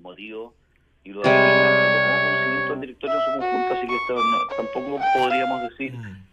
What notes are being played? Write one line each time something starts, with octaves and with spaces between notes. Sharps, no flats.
C3 G3 G#3 C#5
E5
F#4
C#6
D6
C#5
G5
F5